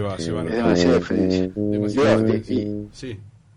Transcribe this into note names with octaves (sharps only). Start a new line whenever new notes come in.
E2
F2
F#2
G#2
A2
G#2